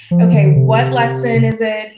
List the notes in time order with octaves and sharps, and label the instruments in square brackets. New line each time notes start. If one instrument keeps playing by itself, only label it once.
[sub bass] F3
D3
C3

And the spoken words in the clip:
Okay, what lesson is it?